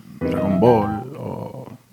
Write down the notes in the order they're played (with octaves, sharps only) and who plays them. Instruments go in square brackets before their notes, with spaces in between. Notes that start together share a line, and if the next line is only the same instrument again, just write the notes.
[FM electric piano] E2 C3 D#3 [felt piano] B4
[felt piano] D#5
E5
G5
G5